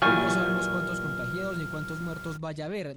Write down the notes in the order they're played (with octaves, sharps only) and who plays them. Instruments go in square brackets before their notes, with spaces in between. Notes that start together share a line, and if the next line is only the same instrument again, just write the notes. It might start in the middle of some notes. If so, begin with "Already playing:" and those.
[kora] A#2 E3 F#3 [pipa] G3 G#5 C#6 [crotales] F6